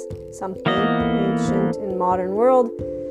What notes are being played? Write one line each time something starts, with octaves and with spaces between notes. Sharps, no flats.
E3 A#3 B3 D#5